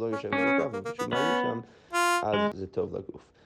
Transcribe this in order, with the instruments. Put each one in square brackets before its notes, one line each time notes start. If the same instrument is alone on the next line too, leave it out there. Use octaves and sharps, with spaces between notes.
[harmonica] C#4
[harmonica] A#3 [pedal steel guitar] C#4
[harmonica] B3
G#3
A#3
A#3
B3
[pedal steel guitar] B3 [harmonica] C#4
[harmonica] F4
[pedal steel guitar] G#3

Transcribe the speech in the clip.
לא יושב על ברכיו הוא פשוט מעריך שם, אז זה טוב לגוף.